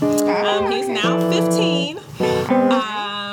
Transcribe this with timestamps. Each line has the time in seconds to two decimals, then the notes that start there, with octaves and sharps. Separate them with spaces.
0.02 G#3 D4
0.48 G4 G5
1.04 E3 F3 A4 D5
2.20 F#2 B2 A4
2.50 B3 C4